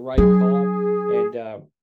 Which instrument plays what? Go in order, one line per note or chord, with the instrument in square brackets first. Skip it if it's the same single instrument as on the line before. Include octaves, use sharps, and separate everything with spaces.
[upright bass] F#3 D4 [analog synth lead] G#4